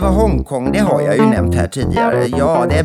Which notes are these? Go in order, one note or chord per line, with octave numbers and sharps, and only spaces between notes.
C2
C#2
D3
A3
F2
F1
A#3
B2
E2
F3
F2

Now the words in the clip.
var Hongkong, det har jag ju nämnt här tidigare. Ja, det är